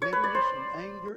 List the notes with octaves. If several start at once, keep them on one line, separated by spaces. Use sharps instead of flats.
C#5
B4
D5
C5